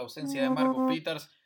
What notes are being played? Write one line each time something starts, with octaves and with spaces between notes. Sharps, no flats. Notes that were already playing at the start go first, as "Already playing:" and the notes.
C#4
C4
C4
C4